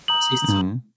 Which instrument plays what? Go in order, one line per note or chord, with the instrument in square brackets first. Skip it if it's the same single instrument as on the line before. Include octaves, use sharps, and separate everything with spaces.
[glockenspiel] A#5 D#6 G6 F#7